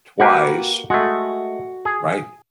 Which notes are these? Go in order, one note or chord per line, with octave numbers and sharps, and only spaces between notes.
A#3 F#4 G4 B4
G#3 A3 F#4
G#4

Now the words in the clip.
twice, right?